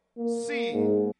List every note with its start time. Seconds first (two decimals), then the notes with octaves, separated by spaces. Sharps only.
0.18 A#3
0.72 G#2